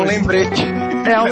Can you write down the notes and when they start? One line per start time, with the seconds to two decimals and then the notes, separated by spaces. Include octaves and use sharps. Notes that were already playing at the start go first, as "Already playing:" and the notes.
Already playing: G4
0.09 F#2
0.26 F#2
0.43 F#2 A4
0.52 G4
0.59 B3 F#4
0.76 B3
0.81 F#4
0.93 B3